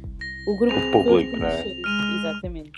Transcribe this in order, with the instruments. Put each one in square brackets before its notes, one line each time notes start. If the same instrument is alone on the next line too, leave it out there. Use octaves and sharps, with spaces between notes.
[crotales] A#6
[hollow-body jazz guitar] C4 G#4 B4 [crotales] F7
[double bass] G#3 [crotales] F6 D#7 F7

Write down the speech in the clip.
o grupo O público, não é? Exatamente.